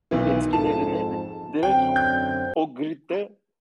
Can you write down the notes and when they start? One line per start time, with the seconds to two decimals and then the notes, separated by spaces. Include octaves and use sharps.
0.11 B1 D#3 E3
0.53 F2 G#2 A4 A5
1.63 F#2 D3 C4 G5
1.96 G6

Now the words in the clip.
etkilerini direkt o gridde